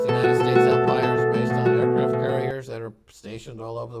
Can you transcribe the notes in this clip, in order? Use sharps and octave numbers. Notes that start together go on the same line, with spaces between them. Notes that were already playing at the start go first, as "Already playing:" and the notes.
Already playing: A3 B4
B2 A4
B2 F#4
B2 A4
A3 F#4
B2 A4
A3 A4
B2 A4
B2
A3 A4
B2
A3 F#4
B2
A3
B2
B2